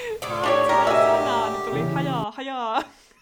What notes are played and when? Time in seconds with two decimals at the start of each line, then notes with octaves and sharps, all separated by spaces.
0.22 A2 D3 D5 D#6
0.44 D4 G4 C#5
0.69 G4 A#4
0.87 F#4 A#4 D#5 E5 G#5
1.72 C#3 E3 G4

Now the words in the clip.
hait sitä sanaa, niin tuli hajaa, hajaa.